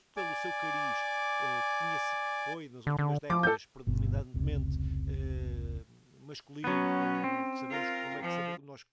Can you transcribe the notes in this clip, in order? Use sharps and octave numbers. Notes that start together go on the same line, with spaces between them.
D5 G#5 D6
D3
D3
F3 D6
A4 G6
G1 B2
F1 C#2 C3
F#3 B3 C#4
C4
F4 A#4
F3